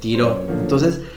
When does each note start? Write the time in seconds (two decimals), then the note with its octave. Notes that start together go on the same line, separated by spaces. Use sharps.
0.15 C5
0.20 F#2 C#5
0.48 D3 F3 A#3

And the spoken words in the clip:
tiró. Entonces,